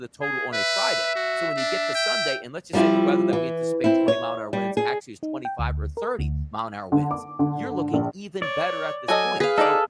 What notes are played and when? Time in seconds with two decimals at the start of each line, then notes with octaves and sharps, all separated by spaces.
0.21 G#4
0.53 B4 E5
1.15 F#4
1.56 D4
1.95 G5
2.73 F3 G3 C4 E4 F4
3.33 E3
3.84 C4 E4
4.08 C#5
4.53 G3
4.77 G#4
5.23 D#4
5.45 G5
5.59 D2
5.97 A#4
6.19 D2
6.92 D3
7.11 D6
7.39 D3
7.93 A#1
8.42 C#5 D5
9.08 F#3 A4 D#5 G#5
9.40 G#4 B4 F5
9.58 D#4 A4 D5